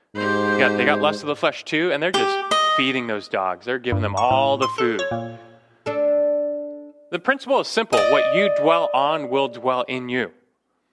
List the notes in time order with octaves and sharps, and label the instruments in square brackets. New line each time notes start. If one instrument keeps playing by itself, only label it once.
[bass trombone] G#2 [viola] G4 C5
[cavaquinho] G4
D#5
[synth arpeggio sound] G2
C#6
A2
C6
A4
C#5
A#2
[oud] D4 A4
[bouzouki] D5 D#5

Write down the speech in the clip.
We got, they got lust of the flesh too, and they're just feeding those dogs. They're giving them all the food. The principle is simple what you dwell on will dwell in you.